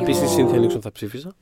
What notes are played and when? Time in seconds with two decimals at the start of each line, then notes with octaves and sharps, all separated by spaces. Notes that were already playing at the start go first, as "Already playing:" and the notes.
Already playing: D4 F4
0.09 G2
0.16 F4
0.29 F3
0.41 G4
0.47 F3